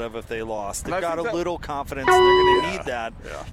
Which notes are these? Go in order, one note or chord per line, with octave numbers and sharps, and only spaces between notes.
F#4 B5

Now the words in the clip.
have if they lost. They've got a that- little confidence, and they're going to Yeah, need that yeah.